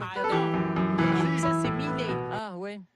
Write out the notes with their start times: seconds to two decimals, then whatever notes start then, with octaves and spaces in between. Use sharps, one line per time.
0.16 B4
0.24 A4
0.32 E3 G4
0.54 F#2
0.76 F#2
0.98 E3
1.20 E3
1.43 E4
1.64 A2
1.87 B3
2.09 B2